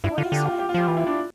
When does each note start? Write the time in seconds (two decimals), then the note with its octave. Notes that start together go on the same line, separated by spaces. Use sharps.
0.04 G2 E4
0.17 D3 F4
0.32 D3 G4
0.45 F4
0.59 G4
0.69 F4
0.74 F3 G4
0.88 E3 F4
0.97 E4
1.07 D4